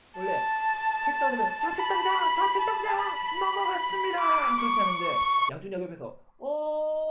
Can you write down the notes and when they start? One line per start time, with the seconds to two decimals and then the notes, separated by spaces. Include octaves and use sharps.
0.18 A5
1.79 B5
2.60 A5
2.99 B5
4.20 D6
4.60 C#6